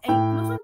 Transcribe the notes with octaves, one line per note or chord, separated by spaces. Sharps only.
A2 G5